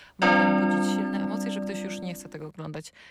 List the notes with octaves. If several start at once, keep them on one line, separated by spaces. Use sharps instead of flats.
G3 C4 D4 F4 D5